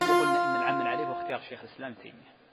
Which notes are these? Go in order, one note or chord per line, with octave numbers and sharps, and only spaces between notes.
F4